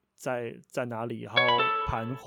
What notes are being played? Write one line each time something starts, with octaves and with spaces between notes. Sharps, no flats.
C#5
B5
A4